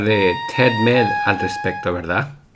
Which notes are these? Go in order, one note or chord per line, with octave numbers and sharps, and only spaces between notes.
A#5
A#5
G#5
G#5